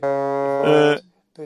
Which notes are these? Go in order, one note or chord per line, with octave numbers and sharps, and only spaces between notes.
C#3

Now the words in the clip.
e,